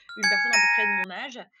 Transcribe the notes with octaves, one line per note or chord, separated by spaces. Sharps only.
F6
G#5 G#6 C#7
G#5
A#5 A#6 D#7